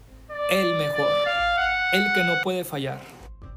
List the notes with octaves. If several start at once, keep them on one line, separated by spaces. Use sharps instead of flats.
D5
D5
F5
F#5